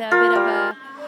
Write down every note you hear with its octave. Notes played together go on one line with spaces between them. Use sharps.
F4 A#4
G3